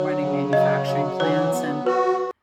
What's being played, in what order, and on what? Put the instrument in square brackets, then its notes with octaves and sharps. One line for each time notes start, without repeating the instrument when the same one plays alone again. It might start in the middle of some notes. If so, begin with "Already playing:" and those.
Already playing: [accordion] F#3 [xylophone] C#5
[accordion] C#3
[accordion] F#3 [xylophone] D#5
[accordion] F#3
[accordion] E3 [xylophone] C#5
[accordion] B3
[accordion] F#4 [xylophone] B4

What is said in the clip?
running manufacturing plants and